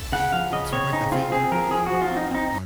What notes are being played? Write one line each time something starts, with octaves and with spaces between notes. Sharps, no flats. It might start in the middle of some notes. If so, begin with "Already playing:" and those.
C#3 F#5
F3 F5
C#3 D#5
C4 C#5
C#3 D#4
C4 F4
C4 G#4
F3 A#4
F3 G#4
F#4
F3
F4
C4
D#4
C4 D#4